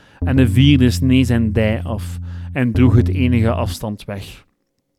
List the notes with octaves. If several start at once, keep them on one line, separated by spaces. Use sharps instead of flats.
F2
F2
F#2
E2
F2
F2
F#2
F2
F#2
F2
F#2
F2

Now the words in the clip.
En de vierde snee zijn dij af en droeg het enige afstand weg.